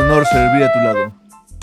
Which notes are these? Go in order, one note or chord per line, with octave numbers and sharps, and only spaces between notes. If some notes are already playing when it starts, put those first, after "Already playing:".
Already playing: D5
F5
E5
C5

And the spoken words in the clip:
honor servir a tu lado.